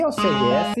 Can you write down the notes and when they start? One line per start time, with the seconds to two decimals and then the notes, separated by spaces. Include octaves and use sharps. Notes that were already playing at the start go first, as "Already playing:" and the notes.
0.18 G#3 C6 D#6
0.34 G#5 C6
0.51 F5 G#5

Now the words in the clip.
é o CRF